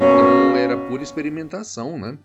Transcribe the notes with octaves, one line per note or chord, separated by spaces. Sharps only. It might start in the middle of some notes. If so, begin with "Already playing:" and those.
Already playing: B2 A#3 C#4